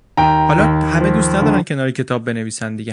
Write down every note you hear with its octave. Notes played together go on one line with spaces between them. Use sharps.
D#2 G5 A#5
D#2
F3
D3